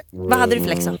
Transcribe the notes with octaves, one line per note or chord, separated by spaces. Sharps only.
F#2
F2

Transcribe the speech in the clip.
Vad hade du för läxa?